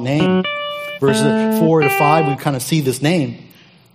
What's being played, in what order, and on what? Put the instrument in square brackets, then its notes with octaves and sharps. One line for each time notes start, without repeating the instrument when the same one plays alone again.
[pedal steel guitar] F#3
D5
A3
G4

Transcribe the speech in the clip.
name. Verses 4 to 5, we kind of see this name.